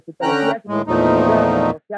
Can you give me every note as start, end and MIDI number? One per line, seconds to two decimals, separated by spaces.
0.22 0.51 50
0.22 0.51 61
0.22 0.51 79
0.22 0.51 82
0.22 0.51 90
0.68 0.82 45
0.68 0.82 56
0.87 1.71 40
0.87 1.71 46
0.87 1.71 53
0.87 1.71 57
0.87 1.71 63